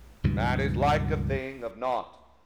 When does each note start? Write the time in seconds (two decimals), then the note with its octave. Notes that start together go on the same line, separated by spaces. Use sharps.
0.24 C#2 G2 B2 E3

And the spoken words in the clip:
Man is like a thing of naught,